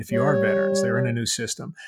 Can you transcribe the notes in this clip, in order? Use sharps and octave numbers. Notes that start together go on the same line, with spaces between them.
G3 C#5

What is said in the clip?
if you are veterans, they're in a new system.